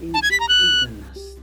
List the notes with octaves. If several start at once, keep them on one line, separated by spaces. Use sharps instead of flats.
A5
G#6
B6
A#5
F#6